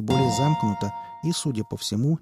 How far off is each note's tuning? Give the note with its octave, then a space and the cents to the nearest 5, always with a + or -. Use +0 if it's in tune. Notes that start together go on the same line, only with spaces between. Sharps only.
F5 +0 A#5 +0